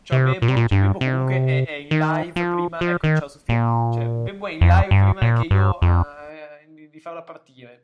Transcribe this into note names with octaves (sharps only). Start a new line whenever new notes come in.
C3
A#2
C3
A#2
G2
C3
D#3
F3
F3
D#3
A#2
F2
G2
A#2
G2
F2